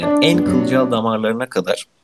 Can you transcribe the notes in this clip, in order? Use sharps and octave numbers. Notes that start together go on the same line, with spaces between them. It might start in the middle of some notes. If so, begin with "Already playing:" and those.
D4
G#3 B3
C3 F#3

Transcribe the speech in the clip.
Yani en kılcal damarlarına kadar